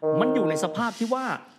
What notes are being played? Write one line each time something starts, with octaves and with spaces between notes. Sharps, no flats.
D#3